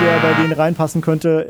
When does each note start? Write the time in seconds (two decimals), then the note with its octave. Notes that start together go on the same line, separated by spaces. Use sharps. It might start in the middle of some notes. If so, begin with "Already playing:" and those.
Already playing: A#2 G#3 A#4